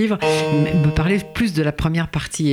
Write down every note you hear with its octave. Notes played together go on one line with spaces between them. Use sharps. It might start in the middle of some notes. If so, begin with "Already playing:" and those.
D#3